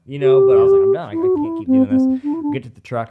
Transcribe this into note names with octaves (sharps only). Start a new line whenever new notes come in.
G4
E4
F#4
D4
E4
C4
C4
D4
E4
D4